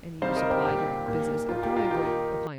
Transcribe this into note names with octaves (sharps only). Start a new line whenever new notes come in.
C3 G3 D#4 C5 F5
A#4 D#5
G4 C5
A#2 G3 C4 G4
A#2 A#3 D#4
A#2 A#3 D#4 F4
G4
F4 A#4
D#3 A#3 D#4 G4